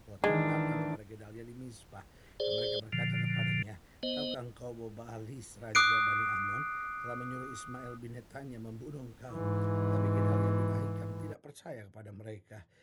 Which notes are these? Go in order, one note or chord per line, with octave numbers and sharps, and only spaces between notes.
D#3 E3 G#3 D4
G#4 C5 D5
A#2 D3 F3
B3 C5 D#5
D6 D#6 F#6 C7 D7
G#2 E3